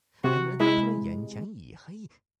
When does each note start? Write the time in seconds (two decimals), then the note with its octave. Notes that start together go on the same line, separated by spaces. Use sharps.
0.24 C3 F#4
0.60 G#3 E4